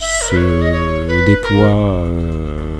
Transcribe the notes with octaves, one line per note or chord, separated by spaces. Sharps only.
E5
A#4
B4
C#5
D#5
C#5
B4
A#4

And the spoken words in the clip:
se déploie euh,